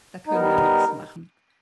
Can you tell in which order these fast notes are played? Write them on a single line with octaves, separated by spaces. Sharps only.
D#4 B3 A#4 G3